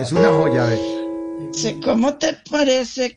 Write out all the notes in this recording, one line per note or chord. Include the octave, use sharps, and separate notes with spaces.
E4 G#4 A#4 C5 C#5